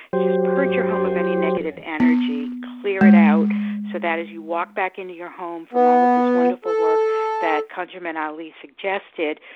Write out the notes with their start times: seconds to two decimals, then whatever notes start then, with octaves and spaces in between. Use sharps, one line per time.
0.13 F#3 G4 C5
2.00 B3
3.01 G#3
5.73 B3
6.65 A4